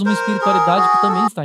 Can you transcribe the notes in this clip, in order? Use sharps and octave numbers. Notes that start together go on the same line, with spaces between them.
A#4 C5
G#4 A#4
F#4 G#4
A4
F#4 G#4